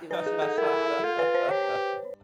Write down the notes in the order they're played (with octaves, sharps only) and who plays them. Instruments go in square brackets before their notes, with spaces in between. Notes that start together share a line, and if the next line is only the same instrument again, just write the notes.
[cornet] D#4 [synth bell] B4
[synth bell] G#4
A4
[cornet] E4 [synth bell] A#4
[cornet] F4 [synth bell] A4
[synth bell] B4
C5
[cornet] G4 [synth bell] C#5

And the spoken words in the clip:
eu tinha chave.